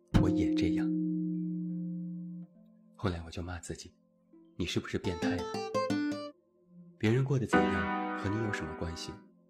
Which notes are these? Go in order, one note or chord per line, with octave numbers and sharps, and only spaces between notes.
F3 D#4
A4
C4
A4
G4
C5
D4
D5
G3 B3 D#4 F#4 B4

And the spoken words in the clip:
我也这样。后来我就骂自己：你是不是变态了？别人过得怎样和你有什么关系？